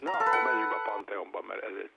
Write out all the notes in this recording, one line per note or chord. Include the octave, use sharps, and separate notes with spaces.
A#5
F5
A4
B4
F#5